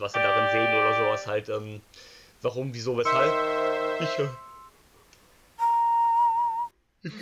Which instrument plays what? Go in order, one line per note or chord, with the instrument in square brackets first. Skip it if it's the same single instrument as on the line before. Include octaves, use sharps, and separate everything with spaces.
[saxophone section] G4 D5
[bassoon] D#3 [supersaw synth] C5 E5 [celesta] C6 E6 C#7
[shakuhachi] A#5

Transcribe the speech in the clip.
was sie darin sehen oder sowas halt, ähm, warum, wieso, weshalb. Ich, äh, ich,